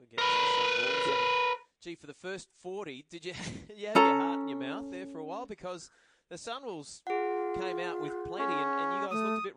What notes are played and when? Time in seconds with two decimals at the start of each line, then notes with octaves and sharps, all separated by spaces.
0.18 A#4 B4
3.95 C#4 A4 A#5
7.07 F4 G#4 F#5
8.38 C#4
9.11 A3 D#6